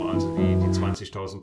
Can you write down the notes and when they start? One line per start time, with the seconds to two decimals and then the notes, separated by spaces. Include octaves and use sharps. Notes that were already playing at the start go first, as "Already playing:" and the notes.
Already playing: E3 E4
0.13 E3
0.37 F#2
0.62 E4